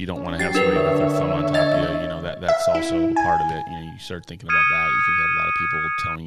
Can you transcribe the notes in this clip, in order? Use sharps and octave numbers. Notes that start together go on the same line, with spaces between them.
C#4
F#3 G4 A6 C7
D4 A#4 B4
D3 C#5 E5
D#5 A6
E5
E4
G#5
D#6 F6 G#6 C#7 D#7